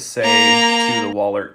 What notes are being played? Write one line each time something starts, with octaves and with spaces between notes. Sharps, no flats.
A#3 A#5